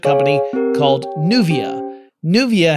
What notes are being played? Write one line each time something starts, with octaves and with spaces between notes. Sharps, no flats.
G#4 C#5 F5 G#5
C4 G4 A#4
G4 C#5 G5
C#4 G4 C5 G5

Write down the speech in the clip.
company called Nuvia. Nuvia